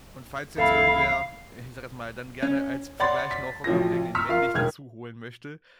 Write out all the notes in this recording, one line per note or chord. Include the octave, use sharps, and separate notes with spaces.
C#2 E3 E4 A4 F5
C#4
C#5 D5 F#5 B5 C6 A6
B6
A1 F3 F#3 A#6
A#5 C#6 E6 F6 B6
F4 A#4 F5
E1 D#2 D#3 F6 G#6